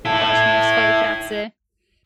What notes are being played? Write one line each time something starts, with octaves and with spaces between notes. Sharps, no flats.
E4 A4